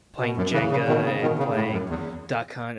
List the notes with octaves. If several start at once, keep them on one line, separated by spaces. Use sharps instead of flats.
B2
F#2
C#3 E3
C#3
B2 D#3
C#3
B2 D#3
C#3
A2
F#2
E2